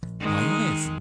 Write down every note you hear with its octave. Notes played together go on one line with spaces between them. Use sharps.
D#3 G#3